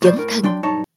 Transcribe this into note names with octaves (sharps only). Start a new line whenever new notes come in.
A2 F#3 C5 D5
A2 A#4
F#3 D4 G5 C6
B1 G2 D#4 C#5 A5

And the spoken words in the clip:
dấn thân